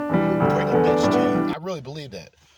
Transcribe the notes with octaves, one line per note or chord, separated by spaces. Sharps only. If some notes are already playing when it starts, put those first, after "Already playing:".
Already playing: D4
E2 E3 G3
D2 D3 G3
E2 D3 A3 B3
D4
A2 G3 D4
B3
D4
E3 G3